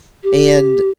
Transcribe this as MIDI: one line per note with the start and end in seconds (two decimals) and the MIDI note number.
0.24 0.89 67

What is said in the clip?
And